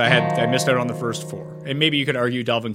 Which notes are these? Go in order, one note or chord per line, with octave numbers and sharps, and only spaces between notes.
D#3 F3 F#3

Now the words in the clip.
I had I missed out on the first four, and maybe you could argue Dalvin